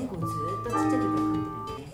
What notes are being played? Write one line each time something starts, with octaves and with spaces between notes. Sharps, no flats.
A2 D6
D#4 G4 A4 D#5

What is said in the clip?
猫をずーっとちっちゃい時から飼ってるんでね。